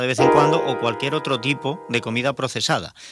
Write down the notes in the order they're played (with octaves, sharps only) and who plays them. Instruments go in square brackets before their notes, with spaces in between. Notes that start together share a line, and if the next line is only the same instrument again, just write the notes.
[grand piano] D#4 F4 G4 G#4 A#4 B4